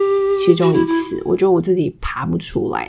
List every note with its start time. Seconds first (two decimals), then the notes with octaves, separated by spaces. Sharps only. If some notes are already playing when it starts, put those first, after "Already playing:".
Already playing: G4
0.61 F#4
0.73 E4
0.87 E4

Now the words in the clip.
其中一次，我觉得我自己爬不出来。